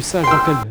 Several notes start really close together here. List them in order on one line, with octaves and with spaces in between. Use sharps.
C6 G5 E6